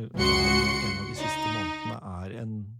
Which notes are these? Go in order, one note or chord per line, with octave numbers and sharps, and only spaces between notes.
C#2 F#4 C6 C#7
D#4